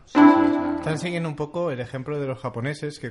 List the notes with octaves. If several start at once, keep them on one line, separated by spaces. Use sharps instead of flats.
C4 D4 E4